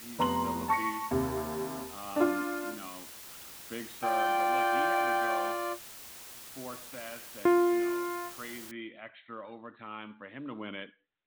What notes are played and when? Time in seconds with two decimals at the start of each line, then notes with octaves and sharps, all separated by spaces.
0.19 F1 B3 A#5 C6 F#7
0.68 A5 C#6 A#6 C#7
1.11 D#2 C3
2.16 D4 F4
4.03 F4 D5 G5
7.45 F4